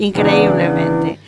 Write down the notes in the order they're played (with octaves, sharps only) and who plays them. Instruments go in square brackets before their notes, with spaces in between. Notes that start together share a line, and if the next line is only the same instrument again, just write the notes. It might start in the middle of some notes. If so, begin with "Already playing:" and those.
[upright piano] E2 C#3 E3 B3 D4